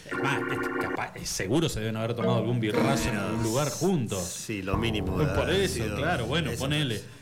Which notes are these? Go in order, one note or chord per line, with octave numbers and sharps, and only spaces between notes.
C4 D4 F4 F#4 A#4
F#3 A#4 E5
A2 D#3 A#3
E1 E2 D#3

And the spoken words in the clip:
Es más, es capaz, seguro se deben haber tomado algún birrazo en algún lugar juntos. Sí, lo mínimo. Por eso, claro, bueno, ponele.